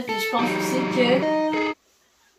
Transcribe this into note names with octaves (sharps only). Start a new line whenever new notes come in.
A4
F#3 D#4 G4
D#4 D#5
G#4 A4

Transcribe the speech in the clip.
Puis je pense aussi que. Tu